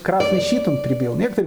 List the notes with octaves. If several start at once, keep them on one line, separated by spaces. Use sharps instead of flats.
D5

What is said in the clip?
красный щит он прибил, некоторые